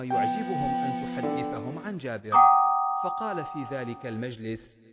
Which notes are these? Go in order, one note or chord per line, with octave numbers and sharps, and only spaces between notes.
F3 B3 G5
D3
F#5 G5 A#5 D6 D#6